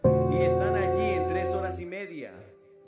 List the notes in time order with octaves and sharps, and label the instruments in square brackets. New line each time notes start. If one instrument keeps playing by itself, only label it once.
[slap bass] F2 [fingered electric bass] B2 D3 A3 [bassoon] F#4 [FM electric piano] C5